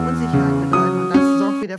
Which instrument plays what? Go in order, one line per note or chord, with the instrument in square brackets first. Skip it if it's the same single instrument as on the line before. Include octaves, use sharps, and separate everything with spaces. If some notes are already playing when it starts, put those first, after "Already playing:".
Already playing: [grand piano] E2 E6
C#3
F#3 D#6
C#4